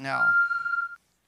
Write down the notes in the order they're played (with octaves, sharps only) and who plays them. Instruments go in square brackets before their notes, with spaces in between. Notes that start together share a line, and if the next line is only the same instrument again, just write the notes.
[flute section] F6